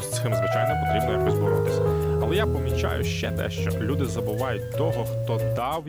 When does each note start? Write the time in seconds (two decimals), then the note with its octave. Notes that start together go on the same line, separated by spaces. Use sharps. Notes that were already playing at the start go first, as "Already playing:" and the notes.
0.12 A#2 D#5
0.32 E5
0.42 E5
0.51 F#5
0.70 E2 D#3 F#5
0.85 F#5
0.89 E5
1.08 F#4
1.27 G#2 D#3 G#4
1.46 A#4
1.66 B4
1.86 E2 D#3 G#4
2.43 E2 B2
3.01 F#2 E3
3.58 F#2 E3 A#4
4.16 A#2 B4
4.74 A#2 C#5
5.31 A#2 C#5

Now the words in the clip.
з цим звичайно потрібно якось боротись. Але я помічаю ще дещо: люди забувають того, хто дав